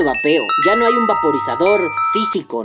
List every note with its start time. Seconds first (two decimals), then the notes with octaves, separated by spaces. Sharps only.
0.01 A#6
0.14 E7
0.29 F7
0.49 E6
0.62 B6
0.87 D#6
1.12 A#5
1.66 D7
1.97 E6